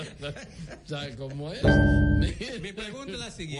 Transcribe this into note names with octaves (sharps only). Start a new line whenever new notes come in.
G#1 C#2 G2 D4 G6